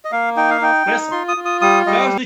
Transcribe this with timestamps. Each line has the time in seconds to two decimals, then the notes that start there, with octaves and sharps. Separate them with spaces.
0.05 D#5
0.12 A#3 F5
0.36 D#4 G5
0.50 F5
0.61 D#4 G5
0.87 D#4
1.11 F4 C6
1.28 D#6
1.37 F4
1.45 D#6
1.61 G3 D#6
1.86 G3 D#5